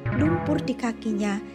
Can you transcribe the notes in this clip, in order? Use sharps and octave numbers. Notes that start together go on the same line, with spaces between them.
A#2
G#3
G2
E3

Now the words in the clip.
lumpur di kakinya